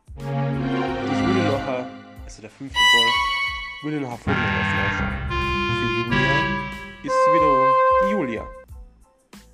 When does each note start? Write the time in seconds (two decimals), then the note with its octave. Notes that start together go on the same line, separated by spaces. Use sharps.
0.14 C#3 A#3 C#4
0.52 C4 F4 F#4 A#4 G5
0.92 G#2 C4 F5 D6 F#6 B6
2.76 B5
3.09 C#6
4.27 E2 G2 A#2 D#3 G3
4.98 D1 C2 G3
5.29 F4
5.69 A#2
6.11 A#1 C#3 G3 E4 G4 C#5
7.08 C5